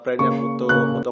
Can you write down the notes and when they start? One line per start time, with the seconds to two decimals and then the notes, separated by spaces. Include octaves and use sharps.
0.19 C#3 A#3 C#6
0.69 C#3 A#3 F#6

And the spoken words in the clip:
brand yang butuh foto